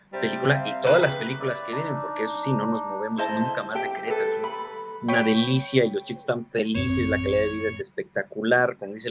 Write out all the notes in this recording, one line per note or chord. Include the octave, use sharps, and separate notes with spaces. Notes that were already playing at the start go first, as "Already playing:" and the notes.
C3 G3 C5
F5
E2 B4 A#5
C#3 G4
B4 D5 E5
D4 D#4
E4 C5 D#5 A5
G4 E5 G5
A4 B4
B5
B4 C#5 G5
A1 F#2 C4 C#5